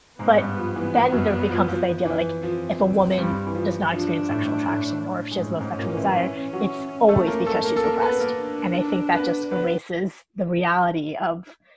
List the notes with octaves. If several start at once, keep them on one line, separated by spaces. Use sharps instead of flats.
G#2 G#3 B3
G2 G3
F3
E3
F#2 F#3
F3
F3
E3
F3 C4
G2 G3
E3
F3
F3 D4
A2 A3
A2 A3
G#3
A2 A3 C#4
G#2 G#3
A#2 A#3
E3 E4
E3 E4
F#3 F#4
A3 A4
A#3 A#4
A3 A4
A#3 A#4
A4
A#3 A#4
B3 B4
A#3 A#4
D4
B3 B4
B3 B4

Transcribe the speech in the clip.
But then there becomes this idea that, like, if a woman does not experience sexual attraction or if she has low sexual desire, it's always because she's repressed. And I think that just Right. erases the reality of